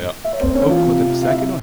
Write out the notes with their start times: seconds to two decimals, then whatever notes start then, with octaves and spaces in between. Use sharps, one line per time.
0.25 E5
0.33 C#5
0.41 A#3 C4 C5
0.55 C#4 C#5
0.63 E3
0.69 F4 F5
0.85 C3
1.06 C3
1.22 F5
1.27 C3 E4 E5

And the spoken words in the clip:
Ja. Oh, ich wollte etwas sagen noch.